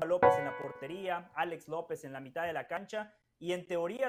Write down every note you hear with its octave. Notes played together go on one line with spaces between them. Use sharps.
B4 C#5 F#5 A5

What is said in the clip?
López en la portería, Alex López en la mitad de la cancha, y en teoría